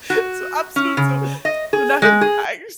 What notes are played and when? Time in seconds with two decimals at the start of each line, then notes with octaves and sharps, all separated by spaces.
0.10 F#4
0.76 C#4
0.97 C#3
1.45 D#5
1.73 G#4
2.02 G#3
2.21 G#4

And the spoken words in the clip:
so absolut so, so nach dem, eigentlich